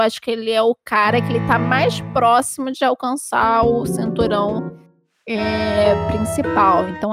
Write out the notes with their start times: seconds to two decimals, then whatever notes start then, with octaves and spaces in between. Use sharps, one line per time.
1.06 A2 E3
3.42 C4 A4 C5
3.62 D3 A3 A#3 C4 G4 C5
3.84 F3 F#3 C#4 F#4 G4
4.06 D5
4.21 D4 F4 F#4 C5 C#5
4.49 E3 C4 F#4 A#4
5.37 E2 G2 D#4 F#4 E5
5.85 E3 G#4 D5 A#5
6.44 D#4 E4 B4